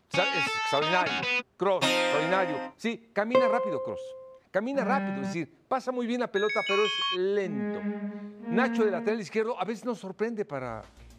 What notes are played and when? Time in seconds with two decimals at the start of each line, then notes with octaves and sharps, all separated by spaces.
0.14 C#4
0.47 A4
0.82 D#4
1.07 C#4 F#4
1.23 B3
1.81 F3 C4 D#4
3.35 C5
4.77 G3
6.36 G#6
6.49 C#7
6.67 C#6 D#7 F#7
6.85 G7
6.98 C#6 G7
7.44 G#3
8.42 A#3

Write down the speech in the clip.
es extraordinario. Cross, extraordinario. Sí, camina rápido Cross. Camina rápido, es decir, pasa muy bien la pelota, pero es lento. Nacho de lateral izquierdo a veces nos sorprende para,